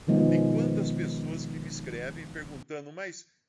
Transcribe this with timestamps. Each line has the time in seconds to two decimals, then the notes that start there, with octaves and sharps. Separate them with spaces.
0.07 B2 D#3 F3 G#3 B3